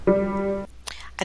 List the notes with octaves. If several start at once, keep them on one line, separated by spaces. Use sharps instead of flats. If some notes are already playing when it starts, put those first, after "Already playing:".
G3